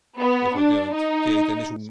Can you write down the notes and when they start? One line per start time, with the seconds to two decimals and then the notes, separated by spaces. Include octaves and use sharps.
0.17 B3
0.56 D4
0.92 D#4